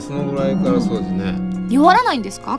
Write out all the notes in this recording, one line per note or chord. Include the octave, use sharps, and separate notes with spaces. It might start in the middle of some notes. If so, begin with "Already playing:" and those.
Already playing: C4 D4
F3 G3
E3 F#3
F3
E3 F#3